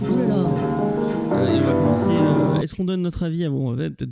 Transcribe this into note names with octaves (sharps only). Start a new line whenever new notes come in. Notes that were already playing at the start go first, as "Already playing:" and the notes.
Already playing: C#2
F#3
C#3
D#2
D#2
G#3
A#3
E3
G2
E4
B3
A#2
G3
D#3
D#3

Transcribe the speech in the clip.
Un Ouh là épisode là. très, très dense. Euh, et on va commencer euh, est-ce qu'on donne notre avis avant on va peut-être